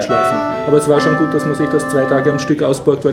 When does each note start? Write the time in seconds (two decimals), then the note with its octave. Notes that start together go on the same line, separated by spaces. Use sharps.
0.09 F#4 E5
0.31 D4
0.52 A3
0.74 A3
0.95 C4 D5
1.17 C4
1.38 C4
1.59 C4
1.81 C4
2.01 C4
2.23 C4